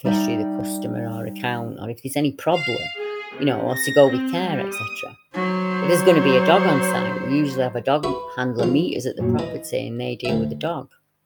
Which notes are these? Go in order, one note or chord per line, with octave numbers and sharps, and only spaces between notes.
G3 D#4 D5 E5 G5
F5
G#4
C3
A#6
C4
G3
D#6
F#3 C5
F#4 B4 E5
A#1 F4
F#2 A#2 F#3
E3 D#5
D2 E5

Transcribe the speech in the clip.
history of the customer or account, or if there's any problem, you know, or to go with care, etc. If there's going to be a dog on site, we usually have a dog handler meet us at the property and they deal with the dog